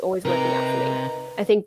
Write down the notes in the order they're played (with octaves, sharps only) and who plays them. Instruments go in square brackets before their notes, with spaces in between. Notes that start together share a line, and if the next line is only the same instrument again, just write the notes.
[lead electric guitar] C3 [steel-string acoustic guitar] D#4 A#4 [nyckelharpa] B4 A#5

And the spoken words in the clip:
always working out for me. I think